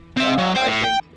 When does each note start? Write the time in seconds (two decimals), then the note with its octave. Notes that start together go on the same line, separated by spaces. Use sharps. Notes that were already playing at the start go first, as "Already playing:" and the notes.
0.17 C4 E5
0.38 F#3
0.55 C5 G5
0.67 A2
0.84 G5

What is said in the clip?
uh, I think